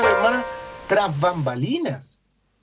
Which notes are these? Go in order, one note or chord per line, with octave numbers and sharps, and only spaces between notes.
A#4 C5 D5 F5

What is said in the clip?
a la hermana tras bambalinas.